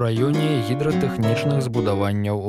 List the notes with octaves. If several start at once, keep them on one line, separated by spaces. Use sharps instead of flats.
C3 D4
D4 F4 G4 B4 C#5
F#3 C4 C#4 F#4 F5
D2 A2 C3 A#4 C#5 E5
D4 D#4 F#4 A#4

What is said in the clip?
раёне гідратэхнічных збудаванняў